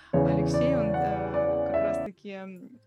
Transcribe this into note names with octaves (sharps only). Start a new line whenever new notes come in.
E2 C#3 E3 C#5
D5
F#5
D5
E5